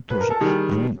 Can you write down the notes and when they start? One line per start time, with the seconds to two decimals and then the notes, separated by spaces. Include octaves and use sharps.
0.10 B4
0.21 A#4
0.30 A4
0.41 D#3 G3 G#4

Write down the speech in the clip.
то же. Они,